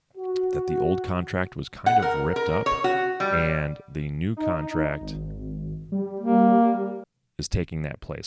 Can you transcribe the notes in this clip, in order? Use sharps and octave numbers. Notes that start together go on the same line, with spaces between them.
F#4
F#5
A#4
A#4
C#5
F#4
G3
D#4
G#1
G3
A#3